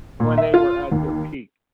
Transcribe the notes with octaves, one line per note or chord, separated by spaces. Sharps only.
A#2
E5
F4
D#2